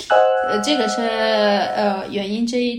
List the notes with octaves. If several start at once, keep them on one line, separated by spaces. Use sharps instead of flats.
C5 D#5 F#5 G#5 E6 F#6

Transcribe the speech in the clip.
呃，这个是呃原因之一。